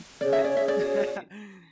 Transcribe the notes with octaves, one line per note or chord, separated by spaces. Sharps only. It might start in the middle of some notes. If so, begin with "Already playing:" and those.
C#4 G#4 C#5 D5
E5
D5
E5
D5